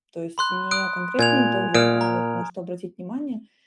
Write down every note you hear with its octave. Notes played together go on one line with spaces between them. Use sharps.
B5 C6 F#6
D#6 F#6 D7
A#2 G#5 G#6 F7
A#2 D#6 F6 D7
A#5